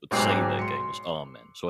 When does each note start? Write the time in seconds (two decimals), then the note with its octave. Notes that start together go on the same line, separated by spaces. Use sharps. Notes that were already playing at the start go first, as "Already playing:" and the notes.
0.11 B1 G#2 G5 D6 C7
0.59 C6 C#7